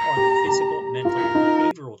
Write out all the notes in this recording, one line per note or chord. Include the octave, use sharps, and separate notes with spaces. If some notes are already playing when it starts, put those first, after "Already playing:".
Already playing: A#5
G4
G4
F4 A#4
F4
D#4